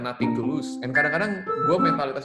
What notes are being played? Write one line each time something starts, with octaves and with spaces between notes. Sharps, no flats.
A#2 D4 A#5
C4 E4
G#6 A6 C7
A4 A#4 E6
A#3 C#4 E6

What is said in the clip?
nothing to lose. And kadang-kadang gue mentalitas